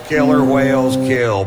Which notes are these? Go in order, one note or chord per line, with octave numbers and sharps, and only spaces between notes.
C3 G3 C4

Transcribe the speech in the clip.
Killer whales kill.